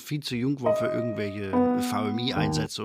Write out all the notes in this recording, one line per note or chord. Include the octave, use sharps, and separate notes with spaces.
D#5
B3
D#2